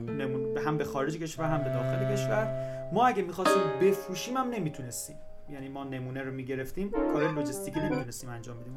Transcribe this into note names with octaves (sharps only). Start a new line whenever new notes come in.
A3
C3 E5
C#4 D#4 G4 G#4 D5
C#4 D#4 F4 A4 A#4
C5 A5 D6 D#6
D4
G3
G1 D3 D#4 A5 G#6
B2 D3 C4 B4 F#5 D7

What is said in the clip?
نمون... هم به خارج کشور هم به داخل کشور. ما اگه می‌خواستیم بفروشیم هم نمی‌تونستیم. یعنی ما نمونه رو می‌گرفتیم کار لوجستیکی نمی‌تونستیم انجام بدیم.